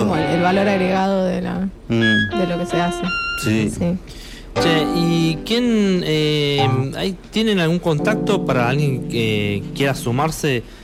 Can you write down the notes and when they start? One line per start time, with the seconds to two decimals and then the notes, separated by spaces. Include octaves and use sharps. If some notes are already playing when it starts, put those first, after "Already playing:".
0.13 C4 D#4 F#4 C#5 F#5 A5
0.52 C5
2.01 G#6
2.33 F4
2.70 F4
3.07 F6
4.56 G3 B3 D4
6.58 A#2 G4
7.99 D3 F3 F#3 B3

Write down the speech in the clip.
como el, el valor agregado de, la, Mm, de lo que se hace. sí. Sí. Che, ¿y quién eh, hay- tienen algún contacto para alguien que quiera sumarse